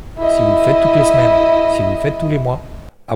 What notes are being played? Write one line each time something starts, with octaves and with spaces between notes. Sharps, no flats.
E4 D#5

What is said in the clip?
si vous le faites toutes les semaines, si vous le faites tous les mois, à